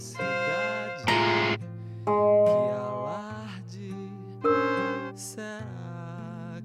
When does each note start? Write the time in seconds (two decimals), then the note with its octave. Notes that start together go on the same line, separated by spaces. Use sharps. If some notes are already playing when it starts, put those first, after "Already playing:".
0.16 C5 F5
1.08 A2 G#3 F4 A#5
2.07 G#3
4.44 C#4 D4 A#4 C5 E6